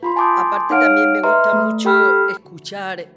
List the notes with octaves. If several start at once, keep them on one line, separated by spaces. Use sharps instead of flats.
F4 B5 C6
G#5 A5 C6 D6 D#6 G6
D#4 C#5 F5 F#5 F6 D7
B4 D#5 E5 A#5 C6 F6
A3
G4 A4 G5 B5 E6 F6